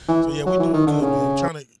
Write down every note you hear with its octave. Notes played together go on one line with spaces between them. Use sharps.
E3
F#3
E3
D#3
D3
C#3